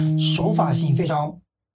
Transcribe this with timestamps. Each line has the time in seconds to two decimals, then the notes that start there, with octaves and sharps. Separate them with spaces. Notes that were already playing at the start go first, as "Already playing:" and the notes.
Already playing: D#3
0.40 E3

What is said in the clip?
手法性，非常。